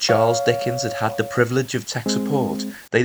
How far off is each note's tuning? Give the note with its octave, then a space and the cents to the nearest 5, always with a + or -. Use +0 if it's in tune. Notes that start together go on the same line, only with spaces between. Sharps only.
C#5 +15 F5 +0
G#3 +0 C4 +0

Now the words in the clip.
Charles Dickens had had the privilege of tech support, they'd